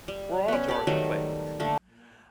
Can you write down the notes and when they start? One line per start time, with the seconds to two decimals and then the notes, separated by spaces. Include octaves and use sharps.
0.08 G3
0.48 B3 C#4
0.68 G4 A4 D5
0.87 D#3 F#3 G3 A3
1.60 D3 A3 A#3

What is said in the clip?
We're all jars of clay.